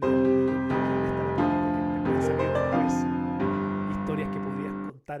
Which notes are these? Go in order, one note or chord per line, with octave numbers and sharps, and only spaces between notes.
F2 C3 G3 C5
G4
G4
F1 F2 C3 G3 G4
D2 D3 F3 F4
F1 F2 C3 G4
A#4
C5
D5
F2 D3 F3 F5
G1 G2 G3